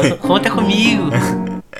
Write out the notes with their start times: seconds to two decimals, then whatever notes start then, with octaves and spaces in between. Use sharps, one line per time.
0.24 C#3 C4
0.54 F#3 A#3
0.85 C#3 C#4
1.16 F#3 A#3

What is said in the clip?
conta- comigo.